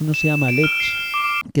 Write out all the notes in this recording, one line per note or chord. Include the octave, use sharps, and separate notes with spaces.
E7
D7
F6
C7
D6